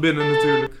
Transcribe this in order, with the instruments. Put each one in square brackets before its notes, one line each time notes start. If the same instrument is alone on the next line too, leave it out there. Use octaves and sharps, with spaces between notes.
[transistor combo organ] A4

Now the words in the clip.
binnen natuurlijk.